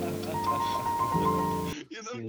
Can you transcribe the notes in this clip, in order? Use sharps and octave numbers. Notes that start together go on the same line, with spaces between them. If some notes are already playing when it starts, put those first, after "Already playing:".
Already playing: G2 F3 A3 C4
A#5
C6
A#5
C6
A#5
C6
F2 D3 G3 A#5
C6
A#5